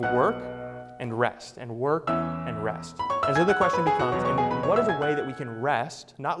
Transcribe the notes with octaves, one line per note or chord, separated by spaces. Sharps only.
B1 B2 B3 F#5 F#6
E2 E3 C#4 E5 E6
B5
C#5 C#6
E5 E6
G#5 G#6
F#5 F#6
C#5 C#6
B4 B5
G#4 G#5
F#4 F#5
E2 B2 F#3 B3 C#5 C#6
C#5 C#6
G#4 G#5
B4 B5
C#5 C#6
E5 E6
G#5 G#6
F#5 F#6